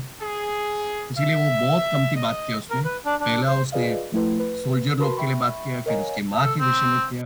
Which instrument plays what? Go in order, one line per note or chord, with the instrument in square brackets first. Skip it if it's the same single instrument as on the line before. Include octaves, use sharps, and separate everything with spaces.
[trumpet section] G#4
E5
D#5
[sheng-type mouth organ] A#4
B4
D4
D4
C5
[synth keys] F4 G#4 B4 D5 D#5 F5
F3 A3 E4 B4
B4
F#4 A#4 B4 A5 B5 C6
E5 G5 B5 C#6
A#4 C#5 D#5 F5 G#5 A#5
[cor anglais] A4
C4